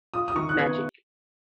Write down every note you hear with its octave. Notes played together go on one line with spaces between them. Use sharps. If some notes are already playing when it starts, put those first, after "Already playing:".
F4 D#6
D#6
D#3 C#6
F#6
B3 G#6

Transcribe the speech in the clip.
it's magic.